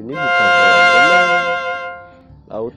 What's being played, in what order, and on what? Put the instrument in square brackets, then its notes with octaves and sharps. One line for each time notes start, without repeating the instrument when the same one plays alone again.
[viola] C5 F5